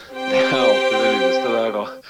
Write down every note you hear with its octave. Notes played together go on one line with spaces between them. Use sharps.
C4 G4 C5 G5